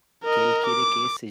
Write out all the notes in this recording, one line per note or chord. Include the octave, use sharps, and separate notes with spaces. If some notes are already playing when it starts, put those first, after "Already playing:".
A#4 D#5
D6